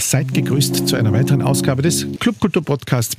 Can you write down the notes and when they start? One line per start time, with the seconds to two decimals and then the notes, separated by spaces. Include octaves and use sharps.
0.14 C3
0.32 F#3 C#4 F4
0.52 C3
0.71 F#3 C#4 F4
0.91 C3
1.10 F#3 C#4 F4
1.28 C3
1.49 F#3 C#4 F4
1.67 F#2
1.86 C#3 G#3 C#4 F4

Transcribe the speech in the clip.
seid gegrüßt zu einer weiteren Ausgabe des Clubkultur-Podcasts